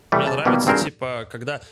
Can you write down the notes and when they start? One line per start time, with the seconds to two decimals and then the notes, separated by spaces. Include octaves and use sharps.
0.12 E3 G3 A3
0.26 C#3 A5
0.45 B2 D#3 G3 A#3 B3
0.66 G#1 G2 C4 G#4 A#4 C5